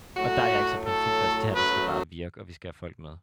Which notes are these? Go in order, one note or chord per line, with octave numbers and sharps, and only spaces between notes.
A2 F#3 A3 F#4
A4
F#2 F#3 A3 B4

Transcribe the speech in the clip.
Og der er jeg ikke så principfast. Det her, det skal bare virke, og vi skal have folk med.